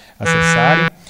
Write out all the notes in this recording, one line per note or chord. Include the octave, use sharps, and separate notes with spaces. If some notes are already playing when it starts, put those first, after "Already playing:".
E3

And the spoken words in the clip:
acessarem.